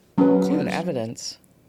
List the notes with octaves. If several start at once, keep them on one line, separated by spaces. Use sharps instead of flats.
F#3 C#4 F#4 B4